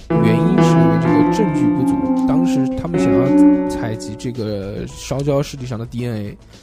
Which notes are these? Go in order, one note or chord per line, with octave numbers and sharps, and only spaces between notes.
E3 A3
B3
E3
C4
F3 D4
D#4
D4
C#4
C4
F#3 C#4
D4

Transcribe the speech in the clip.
原因是因为这个证据不足，当时他们想要 采集这个烧焦尸体上的 DNA，